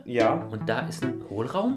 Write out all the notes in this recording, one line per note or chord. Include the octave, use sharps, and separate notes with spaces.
A2 D4 E4
A2
E3
E3
A2 E4 F#4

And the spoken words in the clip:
Ja. Und da ist ein Hohlraum?